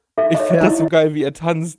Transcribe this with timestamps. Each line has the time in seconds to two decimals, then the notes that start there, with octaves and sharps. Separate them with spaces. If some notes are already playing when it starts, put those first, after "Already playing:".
0.18 A4 E5
0.35 D#5
0.40 C#5
0.50 D#5
0.61 E4
0.67 D#5